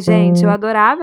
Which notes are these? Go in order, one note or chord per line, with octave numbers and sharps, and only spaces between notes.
F3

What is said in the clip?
gente, eu adorava